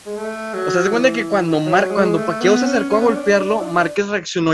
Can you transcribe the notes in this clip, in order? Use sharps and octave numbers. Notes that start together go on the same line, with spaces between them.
G#3
A3
F#3
E3
F#3
G#3
A3
B3
C#4
C#4
B3
C#4
D4
D4
E4
D4